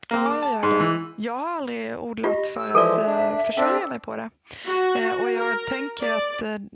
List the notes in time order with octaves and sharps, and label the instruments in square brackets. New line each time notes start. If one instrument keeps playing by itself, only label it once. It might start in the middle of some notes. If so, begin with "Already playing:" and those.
[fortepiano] A#3
D6
A5
G#2
E3
[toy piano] F4 G4 [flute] D#5
[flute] E6
[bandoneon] E3 F3 G#3 [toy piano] A4 A#4 D5 [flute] E5
[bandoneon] D4
[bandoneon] C4 D4 A4 [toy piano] F5
[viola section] F#4
A#4
D5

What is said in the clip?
Ja, jag gör det. Jag har aldrig odlat för att uh, försörja mig på det. Uh, och jag tänker att uh,